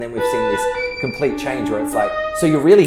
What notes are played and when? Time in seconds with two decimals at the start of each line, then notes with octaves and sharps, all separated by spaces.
0.18 B4 A5
0.77 D7
1.28 C#4 D4
1.96 D#5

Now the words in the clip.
then we've seen this complete change where it's like, so you're really